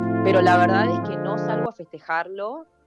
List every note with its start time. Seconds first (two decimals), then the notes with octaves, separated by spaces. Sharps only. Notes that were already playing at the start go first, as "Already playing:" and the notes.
Already playing: A2 F3 A3 C4 F4
0.99 D3 F3 G#3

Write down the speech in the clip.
pero la verdad es que no salgo a festejarlo